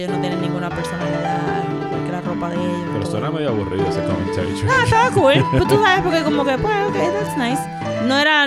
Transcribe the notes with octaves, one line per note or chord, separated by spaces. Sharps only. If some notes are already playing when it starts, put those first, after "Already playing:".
D3 G4
E4
D3
E2
B4
D3 D5
E5
G5
D3
G4
D3
E4
G4
D3 E4
G2
G2
D3
D3
G2
E3 G4
E4
D4
E4
G2
A4
G2
E3 B4
G5
G2
A5
E3
B5
G2 A5
A5
G5
E3
E5
G2 A4
B4
E3 A4
B4
G2
B4
D5
E3
A5
E3 G5
A2 D5
E5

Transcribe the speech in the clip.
ellos no tienen ninguna personalidad, igual que la ropa de ellos. Pero todo. suena medio aburrido ese commentary track. Ah, estaba cool. Pero tú sabes, porque como que, pues, ok, that's nice. No era,